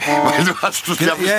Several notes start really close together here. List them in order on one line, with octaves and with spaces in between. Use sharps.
D3 D4 D#4